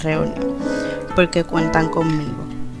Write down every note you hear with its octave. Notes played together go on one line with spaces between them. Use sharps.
A3 B3
B3 C#4
C#4
C4 D4 D#4 G#4 B4
D4 E4 B4 E5 A5
G#4 A#4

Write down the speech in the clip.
reunión, porque cuentan conmigo.